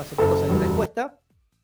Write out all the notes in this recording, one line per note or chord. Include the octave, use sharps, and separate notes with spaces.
F#1 A4
E2 B2 G3